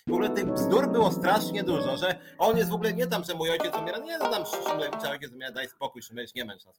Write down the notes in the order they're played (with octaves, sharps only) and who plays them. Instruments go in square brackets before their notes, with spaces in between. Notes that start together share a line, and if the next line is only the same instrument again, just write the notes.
[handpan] B3 D#4 E4 F#4 A4
G3 D#4 C#5
F#3 C4 C#4 A4
E3
D#4
D4 C#5
[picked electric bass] F3
[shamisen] D4 D#5
A3 A4
G#3 A4 A#4
F3 G3
G3 D#4 D5
A3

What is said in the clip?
W ogóle tych bzdur było strasznie dużo, że on jest w ogóle nie tam, że mój ojciec umiera, nie, no tam Szumlewicza ojciec umiera, daj spokój, Szumlewicz, nie męcz nas,